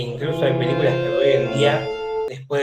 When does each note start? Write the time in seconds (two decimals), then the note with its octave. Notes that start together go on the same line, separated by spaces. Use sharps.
0.20 E3 F4
0.59 F4 C5
1.03 C#5
1.44 A2 F5
1.85 A4